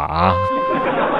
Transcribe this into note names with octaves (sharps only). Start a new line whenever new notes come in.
C5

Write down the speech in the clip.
啊，